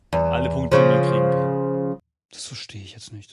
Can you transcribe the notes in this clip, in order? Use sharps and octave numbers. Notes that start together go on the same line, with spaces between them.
E2
C#3 F3